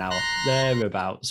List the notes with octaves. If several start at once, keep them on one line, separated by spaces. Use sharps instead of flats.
A#5 C6 F#6 A#6